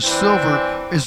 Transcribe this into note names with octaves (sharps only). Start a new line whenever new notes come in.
E3 C4 D4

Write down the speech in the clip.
silver is